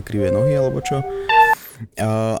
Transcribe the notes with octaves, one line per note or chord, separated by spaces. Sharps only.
C5
F#5
G4
A#4 A5